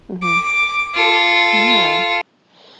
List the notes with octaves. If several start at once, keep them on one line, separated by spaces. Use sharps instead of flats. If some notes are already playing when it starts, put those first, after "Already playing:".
D6
F4 A4